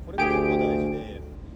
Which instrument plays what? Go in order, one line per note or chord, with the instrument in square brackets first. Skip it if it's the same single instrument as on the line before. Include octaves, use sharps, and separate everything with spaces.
[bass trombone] D2 [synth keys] G4 G#4 D7